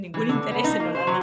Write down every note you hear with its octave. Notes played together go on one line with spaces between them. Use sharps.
E3
D3
B3
D#4
A#3
C5
F#3